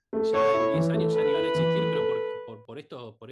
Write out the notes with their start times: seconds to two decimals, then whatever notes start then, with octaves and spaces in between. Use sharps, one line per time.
0.13 A3
0.33 A4 C#5
0.53 E4
0.74 E3
0.94 A3
1.14 A4 B4
1.34 E4
1.55 E3
1.75 A3
1.95 A4